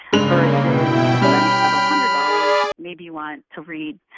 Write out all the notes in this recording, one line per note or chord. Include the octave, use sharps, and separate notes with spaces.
G2 C#3 G#3 A#3 F7
B2 E4 G5
G3 C#4 G5 B5 F6
G#4 D5